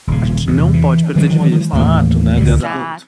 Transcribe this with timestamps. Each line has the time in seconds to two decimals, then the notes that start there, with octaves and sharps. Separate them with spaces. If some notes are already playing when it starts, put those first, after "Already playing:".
0.07 D#1 C#3
0.47 E2 C3
0.74 E3
1.16 D#3 E3 F#3 G#3
1.73 D#2 A2 E3 A#3
2.39 C#2 D3 G#3